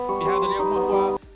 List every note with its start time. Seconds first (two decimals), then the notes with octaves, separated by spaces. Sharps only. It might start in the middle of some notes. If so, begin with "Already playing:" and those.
Already playing: B3 B5
0.09 G3 C#6
0.26 G3 C6
0.42 G3 B5
0.59 D#4
0.76 B3
0.92 G3